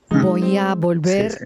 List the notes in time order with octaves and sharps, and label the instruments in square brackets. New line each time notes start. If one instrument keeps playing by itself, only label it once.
[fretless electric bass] G#3 [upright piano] D#4
[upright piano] C4